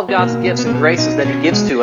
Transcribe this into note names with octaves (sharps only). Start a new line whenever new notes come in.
B3
B2 A#3
B2
B3
A#3
B2 B3
B2 D#4
B2 C#4
B2 G#3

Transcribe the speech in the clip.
of God's gifts and graces that He gives to